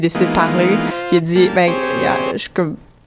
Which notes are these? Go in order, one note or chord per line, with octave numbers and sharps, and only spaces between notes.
E3 G#3 A#3 B3 D#4 F4
F4 C5
G3 A#3 A5
C4 G4 G#4 C5 C#5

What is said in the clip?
décidé de parler. Puis il a dit, ben, je comme